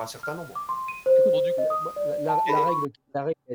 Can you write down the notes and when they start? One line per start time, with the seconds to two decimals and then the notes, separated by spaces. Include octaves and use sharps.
0.23 F6
0.55 D6
0.69 C6
0.88 D#7
1.06 C5
1.58 D#5
1.70 D#6
1.96 D5
2.29 A5
2.49 B5
2.68 C#6